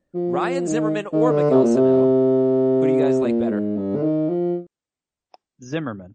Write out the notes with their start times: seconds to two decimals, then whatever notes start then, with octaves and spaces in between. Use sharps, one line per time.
0.14 F3
0.40 F3
0.67 D#3
1.12 D#3
1.31 D3
1.51 C3
1.63 A#2
1.76 C3
3.25 A#2
3.51 G#2
3.77 G2
3.95 D3
4.02 D#3
4.29 F3